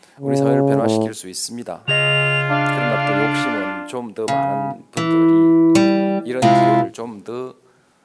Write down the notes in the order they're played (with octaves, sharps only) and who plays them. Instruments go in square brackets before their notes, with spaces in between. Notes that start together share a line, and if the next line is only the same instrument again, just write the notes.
[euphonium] C#3
A2
[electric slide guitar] C#3 G#4 D#5 [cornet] F4 [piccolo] F7
[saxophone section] D4 [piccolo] F5
[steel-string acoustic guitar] C#3
E3
G3
C3 G#3 E4 F4